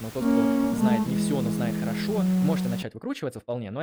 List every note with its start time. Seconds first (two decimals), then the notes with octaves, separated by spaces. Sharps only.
0.18 A#3 C#4
0.75 G#3 A3
1.08 E3 G#3
2.11 F#3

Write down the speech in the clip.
но тот, кто знает не все, но знает хорошо, вы можете начать выкручиваться вполне, но